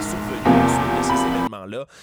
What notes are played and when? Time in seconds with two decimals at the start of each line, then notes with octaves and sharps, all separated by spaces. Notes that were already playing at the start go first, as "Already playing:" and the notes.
Already playing: A#1 G#2 D#3
0.45 E2 C3 F3 A#3
1.10 B5